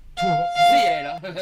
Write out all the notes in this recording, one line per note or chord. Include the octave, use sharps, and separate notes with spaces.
F5
F5